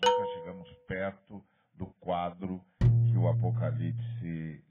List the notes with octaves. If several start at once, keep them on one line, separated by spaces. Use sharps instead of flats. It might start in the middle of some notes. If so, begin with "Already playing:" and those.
B4 A#5
A#2 G#3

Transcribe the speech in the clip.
nunca chegamos perto do quadro que o Apocalipse